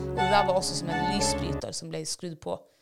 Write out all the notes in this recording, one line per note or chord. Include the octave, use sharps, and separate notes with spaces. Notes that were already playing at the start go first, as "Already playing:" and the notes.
Already playing: C#2 C#3 F#3
F#5 A5
D2 C#3 G#3 D4
F#5 A5
A4 C#5